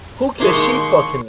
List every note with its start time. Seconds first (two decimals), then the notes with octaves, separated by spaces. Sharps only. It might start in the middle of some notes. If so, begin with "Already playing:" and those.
0.40 D#2 G#3 A#3 C6 C#6